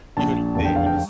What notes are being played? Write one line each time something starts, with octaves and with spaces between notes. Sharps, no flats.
A#1 A#2 A5
F1 E2 D3 A5
G5
F5
G5